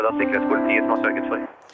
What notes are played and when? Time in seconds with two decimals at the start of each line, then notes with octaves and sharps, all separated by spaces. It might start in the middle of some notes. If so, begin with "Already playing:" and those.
0.09 D4
0.20 C4
0.35 D4
0.50 E4
0.64 E4